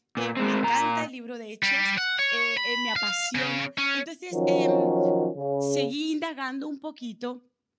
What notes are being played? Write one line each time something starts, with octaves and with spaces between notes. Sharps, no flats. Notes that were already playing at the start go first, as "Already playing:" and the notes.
A#2
G#3 C4
A#2 A#5
G3
F#5
C#5
B5
F5
C#3
C#4
D#3 F3 F#3 C#4
C#3